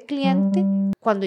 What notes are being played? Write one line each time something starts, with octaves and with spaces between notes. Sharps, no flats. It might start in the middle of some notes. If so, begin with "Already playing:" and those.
F#3
G3
G3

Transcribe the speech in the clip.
cliente, cuando